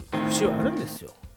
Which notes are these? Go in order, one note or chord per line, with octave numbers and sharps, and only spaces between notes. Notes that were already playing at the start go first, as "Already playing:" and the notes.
A2 D#3 C4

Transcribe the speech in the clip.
節はあるんですよ。